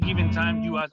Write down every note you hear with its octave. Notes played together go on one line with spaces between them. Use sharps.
F#2
A3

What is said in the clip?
given time you ask,